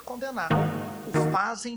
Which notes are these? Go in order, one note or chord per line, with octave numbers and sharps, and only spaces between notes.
G#2 D#3 A#3 D#4 F#4
D#3 A#3 D#4 F#4